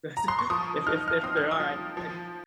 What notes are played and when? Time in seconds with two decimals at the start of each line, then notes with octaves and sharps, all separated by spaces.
0.17 A#5
0.28 C6
0.39 C#6
0.50 F3 D#6
0.86 D#4 F6
1.08 F6
1.23 C4 D#6
1.37 F6
1.51 D#6
1.60 F3
1.97 F3